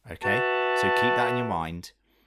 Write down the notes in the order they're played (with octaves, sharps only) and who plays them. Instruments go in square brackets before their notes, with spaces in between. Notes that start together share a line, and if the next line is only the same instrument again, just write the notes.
[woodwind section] F#4 B4 E5 A5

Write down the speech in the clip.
Okay? So keep that in your mind.